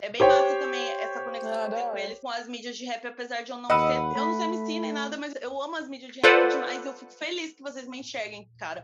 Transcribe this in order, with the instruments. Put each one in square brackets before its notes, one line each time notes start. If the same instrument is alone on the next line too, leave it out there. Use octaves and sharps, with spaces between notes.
[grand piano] G4 C5 C#5 G5
[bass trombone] D#2 [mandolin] B4 F#5 [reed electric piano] D#5 E6
[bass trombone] A3 [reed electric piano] B5
[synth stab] F4 A4 B4 C5 D5 F#5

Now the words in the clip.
É bem massa também essa conexão Ah, que eu com eles, com as mídias de rap, apesar de eu não ser. Eu não sou MC nem nada, mas eu amo as mídias de rap demais e eu fico feliz que vocês me enxerguem, cara.